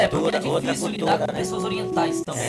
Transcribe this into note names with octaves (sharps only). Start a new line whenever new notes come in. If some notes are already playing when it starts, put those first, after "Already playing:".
Already playing: F#4
G#3
C#3
G#3
B2
F#3 F#4
B2 F#4
E4
F#3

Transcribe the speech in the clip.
É, cultura, é difícil outra cultura, lidar né? com pessoas orientais também.